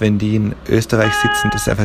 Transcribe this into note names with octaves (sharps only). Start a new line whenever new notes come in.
G#4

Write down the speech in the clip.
wenn die in Österreich sitzen, dass einfach